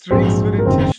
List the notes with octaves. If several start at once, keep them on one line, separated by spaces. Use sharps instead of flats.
A#1 G#2 F#3 C4 C5
A#4
F#1 D#3 C4 C5